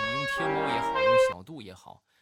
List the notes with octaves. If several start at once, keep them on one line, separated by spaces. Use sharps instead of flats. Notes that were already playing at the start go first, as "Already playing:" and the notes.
Already playing: C#5
G3 A#3 C#4 E4 G4
A#4
C5